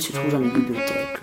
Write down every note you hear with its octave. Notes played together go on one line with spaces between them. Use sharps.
C#3
B3
C#4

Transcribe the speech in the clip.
se trouve dans les bibliothèques